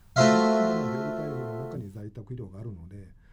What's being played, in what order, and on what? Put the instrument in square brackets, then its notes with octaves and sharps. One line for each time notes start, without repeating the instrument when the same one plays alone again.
[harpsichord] A3 F4 F#4 C5 E5 F5